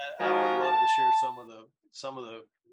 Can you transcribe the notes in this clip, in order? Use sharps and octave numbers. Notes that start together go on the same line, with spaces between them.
D#3 F3 G#3 F#4 A#4
A5